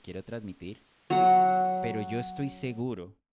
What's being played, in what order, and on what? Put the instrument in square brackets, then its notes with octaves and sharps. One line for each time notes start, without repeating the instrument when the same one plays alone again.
[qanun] F#3 F#5